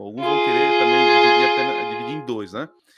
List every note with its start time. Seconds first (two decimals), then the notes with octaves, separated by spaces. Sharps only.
0.20 F4 G#4